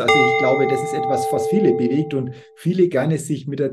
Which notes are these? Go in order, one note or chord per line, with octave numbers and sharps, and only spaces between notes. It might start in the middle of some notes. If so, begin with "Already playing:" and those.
A4 G5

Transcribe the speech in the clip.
Also ich glaube, das ist etwas, was viele bewegt und viele gerne sich mit der